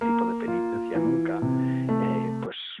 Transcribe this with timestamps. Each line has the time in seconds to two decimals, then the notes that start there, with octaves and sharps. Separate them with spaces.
0.01 A#3
0.48 F4
0.95 E3
1.42 C3
1.89 A3